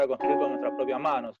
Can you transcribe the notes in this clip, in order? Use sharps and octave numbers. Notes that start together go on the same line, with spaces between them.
C#4 D4 F#4 C#5 G#5